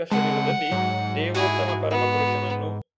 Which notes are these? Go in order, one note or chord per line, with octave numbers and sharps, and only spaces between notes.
C#3 G#3 C4 F#5 A5
G#2 F#3
E4 F#4 G#4
B3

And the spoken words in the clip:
ಶರೀರದಲ್ಲಿ ದೇವೋತ್ತಮ ಪರಮಪುರುಷನನ್ನು